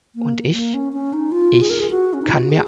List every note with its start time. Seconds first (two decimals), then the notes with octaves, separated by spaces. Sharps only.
0.15 A#3
0.54 A#3
0.74 C#4
0.93 C#4
1.13 D#4
1.32 F4
1.62 G#4
1.70 A#4
1.80 G#4
1.91 F#4
2.13 C#4
2.22 D#4
2.31 F4
2.41 F#4
2.50 G#4